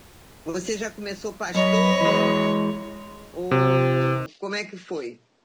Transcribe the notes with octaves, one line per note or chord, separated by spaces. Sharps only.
F#2 C#5 D#5 B5
E3 G#3
C3